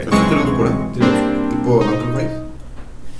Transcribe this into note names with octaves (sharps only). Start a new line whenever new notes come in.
C#2 E3 F#3 G#3 C4 C#6
G3 A#3 C4 D4
D#4